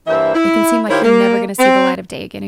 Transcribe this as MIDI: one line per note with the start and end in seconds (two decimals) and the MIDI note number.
0.07 0.32 43
0.07 0.32 52
0.07 0.32 58
0.07 0.32 72
0.07 0.32 76
0.35 0.81 64
0.89 1.00 51
0.89 1.00 64
0.89 1.00 65
0.89 1.00 67
0.89 1.00 72
0.89 1.00 73
1.03 1.41 58
1.59 1.91 60